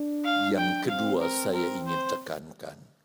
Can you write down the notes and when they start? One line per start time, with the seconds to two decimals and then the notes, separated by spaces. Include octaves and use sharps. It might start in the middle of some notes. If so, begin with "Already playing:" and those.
Already playing: D4
0.24 F5
0.58 G5
0.89 C4 F5
1.21 A#4
1.54 A#4
1.86 C5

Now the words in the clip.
yang kedua saya ingin tekankan,